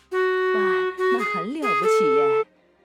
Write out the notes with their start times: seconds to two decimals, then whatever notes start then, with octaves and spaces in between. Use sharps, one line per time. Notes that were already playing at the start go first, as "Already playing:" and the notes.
0.12 F#4
0.98 F#4
1.19 G#4
1.62 G#4
1.83 A4